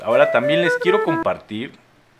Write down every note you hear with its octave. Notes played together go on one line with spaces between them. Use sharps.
D5
E5
D5
B4
B4
A4
E4